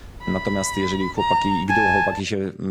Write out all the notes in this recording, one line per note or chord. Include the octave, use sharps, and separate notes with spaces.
B5
A#5
G#5 A5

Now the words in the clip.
Natomiast jeżeli chłopaki i gdy chłopaki się